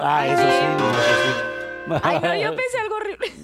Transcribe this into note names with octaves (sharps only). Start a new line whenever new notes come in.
F4
F4
G4
C5
G#2
A#2
C5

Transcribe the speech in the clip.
Ah, Ay, eso sí. sí, eso sí. Ay, no, yo pensé algo horrible.